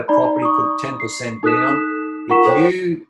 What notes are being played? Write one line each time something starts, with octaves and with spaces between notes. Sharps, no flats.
D#4 D5 A#5 B5
C#6 D#6
C7
D#4 A4 D#6 F#6 B6 E7
F4 A#4 F#5 C#6 B6 E7
A4 C5 C#5 G5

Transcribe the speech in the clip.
a property, put 10% down. If you